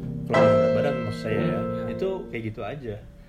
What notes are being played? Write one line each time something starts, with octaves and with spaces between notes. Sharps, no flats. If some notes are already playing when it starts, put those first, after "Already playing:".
Already playing: E2 C3 G3 A#3
E3 G3 A#3 D4 G4 C5 E5
F3 A#3 F4 A4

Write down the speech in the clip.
kelebihan berat badan maksud saya ya. iya. Itu kayak gitu aja.